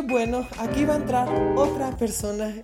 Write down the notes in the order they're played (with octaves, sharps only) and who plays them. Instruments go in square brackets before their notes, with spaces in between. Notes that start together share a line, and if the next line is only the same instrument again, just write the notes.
[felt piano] D#7
[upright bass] E1 [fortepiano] A1 C3 D5
[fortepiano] G#3 B3 G5 [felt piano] D#4 G4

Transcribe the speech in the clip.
bueno, aquí va a entrar otra persona